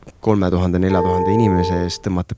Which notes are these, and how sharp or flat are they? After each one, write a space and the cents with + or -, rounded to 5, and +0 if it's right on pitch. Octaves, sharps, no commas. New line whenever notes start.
G4 +35 A#4 -45 A5 +0